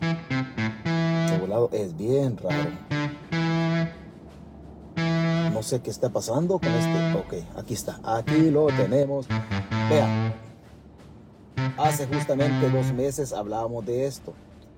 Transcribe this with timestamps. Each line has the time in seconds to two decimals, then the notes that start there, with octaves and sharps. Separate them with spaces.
0.02 E3
0.31 C3
0.58 A2
0.86 E3
2.50 D3
2.91 D3
3.32 E3
4.97 E3
6.63 E3
8.27 D3
8.68 C3
9.30 A2
9.51 G2
9.71 A2
11.57 C3
11.84 D3
12.12 D3
12.40 C3